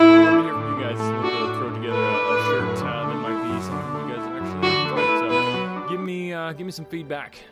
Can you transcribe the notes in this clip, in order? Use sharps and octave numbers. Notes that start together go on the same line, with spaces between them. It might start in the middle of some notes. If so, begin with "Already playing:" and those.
Already playing: A2 E4
A3
D4
A2
A2
A3
D4 F#4
A2
A2
A3 B4
D4
A2
F#2
D3
A3
E4
F#2
D3
A3
E4
F#2
D3 F#4
A3
B4
E4
B2 B4
F#3
D4